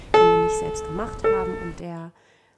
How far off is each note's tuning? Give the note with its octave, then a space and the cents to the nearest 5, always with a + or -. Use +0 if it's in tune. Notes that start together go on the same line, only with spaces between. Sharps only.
A4 -25
A4 +20